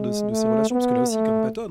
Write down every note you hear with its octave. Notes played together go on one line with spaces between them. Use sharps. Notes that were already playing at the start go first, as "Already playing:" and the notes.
Already playing: G#3
A3
B3
A3